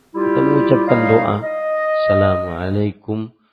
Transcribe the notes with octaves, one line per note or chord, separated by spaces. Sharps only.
G3 E4 F4 G4
G3 D#4 E4 C#5 D#5 F5
D#5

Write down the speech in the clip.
kita mengucapkan doa. Assalamualaikum